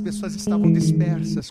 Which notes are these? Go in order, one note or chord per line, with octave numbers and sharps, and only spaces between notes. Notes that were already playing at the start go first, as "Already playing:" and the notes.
Already playing: G#3
G#3
E3
D#3